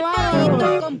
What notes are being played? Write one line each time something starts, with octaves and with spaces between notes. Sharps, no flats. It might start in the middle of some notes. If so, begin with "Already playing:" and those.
G#1 E6 A#6 C#7
D3 G3 C#4 D4
A#2 E3 F#3 G#4
F#4 G#4 D5 F5 D#6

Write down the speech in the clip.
bárbaros! con